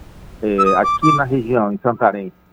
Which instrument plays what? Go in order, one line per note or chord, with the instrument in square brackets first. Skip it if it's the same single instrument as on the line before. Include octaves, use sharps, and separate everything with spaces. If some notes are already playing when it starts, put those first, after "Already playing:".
[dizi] E6
D#6
D6
D6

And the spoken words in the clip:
é, aqui na região, em Santarém,